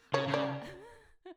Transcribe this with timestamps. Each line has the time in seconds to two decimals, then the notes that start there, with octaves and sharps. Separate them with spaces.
0.13 C#3 C#5
0.28 C#3
0.34 D5